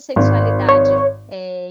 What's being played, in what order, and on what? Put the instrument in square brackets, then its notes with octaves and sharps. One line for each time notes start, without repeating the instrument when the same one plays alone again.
[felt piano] G#1
[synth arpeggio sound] C#5